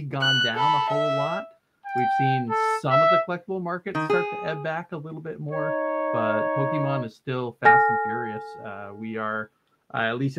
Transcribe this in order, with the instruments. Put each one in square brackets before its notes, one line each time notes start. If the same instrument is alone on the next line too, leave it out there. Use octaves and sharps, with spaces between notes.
[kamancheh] F#6
A4 B5
E5
[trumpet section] G5
A4
E5
[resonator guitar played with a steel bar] D#3
G#4
[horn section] D#4 C#5
[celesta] A4 G#5 F6 A#6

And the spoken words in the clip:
gone down a whole lot. We've seen some of the collectible markets start to ebb back a little bit more, but Pokemon is still fast and furious. Uh, we are uh, at least